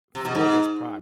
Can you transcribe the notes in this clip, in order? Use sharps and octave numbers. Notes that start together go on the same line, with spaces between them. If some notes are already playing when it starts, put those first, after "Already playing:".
C3
B2
G#2